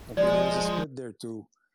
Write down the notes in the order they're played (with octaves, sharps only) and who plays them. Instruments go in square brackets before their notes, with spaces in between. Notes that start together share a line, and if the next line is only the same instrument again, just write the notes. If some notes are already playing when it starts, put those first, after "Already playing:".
[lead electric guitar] F3 [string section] G#3 [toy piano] D5